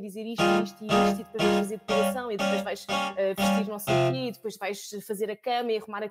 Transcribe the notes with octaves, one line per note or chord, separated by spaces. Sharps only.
D#3 G3 A#3 F4 G#4
D#3 G3 A#3 F4 G#4
D#3 G3 A#3 F4 G#4
G3 A#3 C#4
G3 A#3 C#4
G3 A#3 C#4
G3 A#3 C#4
C3 F3 C4